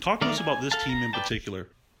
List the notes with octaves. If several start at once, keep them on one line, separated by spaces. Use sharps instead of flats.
D#3 A3 A#4 D5
G#5
A4 F5 A5
A#5
B4 D5 G5 A5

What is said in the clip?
Talk to us about this team in particular.